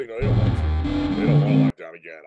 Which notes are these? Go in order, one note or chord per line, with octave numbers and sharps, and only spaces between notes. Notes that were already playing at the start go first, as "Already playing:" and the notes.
D1 G#1 G2 A#2
D#2
F1 D4
G#3 D4
D3 F3 A#3 D4
D3 G#3 C4